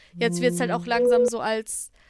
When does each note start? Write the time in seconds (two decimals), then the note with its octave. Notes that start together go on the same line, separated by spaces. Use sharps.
0.14 F3
0.92 B4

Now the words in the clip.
jetzt wird es halt auch langsam so als,